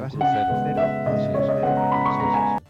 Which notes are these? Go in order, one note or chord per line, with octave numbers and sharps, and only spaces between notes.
F#2 F#5
C#3 G#3 B3
F#2 E5
C#3 G#3 B3 D#5
F#2 C#5
D#5
C#3 G#3 B3 F#5
A#5
F#2 B5
C#6
C#3 G#3 B3 A#5
G#5